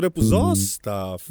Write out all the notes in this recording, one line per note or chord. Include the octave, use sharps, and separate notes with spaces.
A2
F#2
G2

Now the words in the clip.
repu. Zostaw.